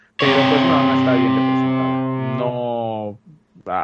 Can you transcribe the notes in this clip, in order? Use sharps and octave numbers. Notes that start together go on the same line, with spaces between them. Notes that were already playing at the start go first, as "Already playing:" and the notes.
C3 C#5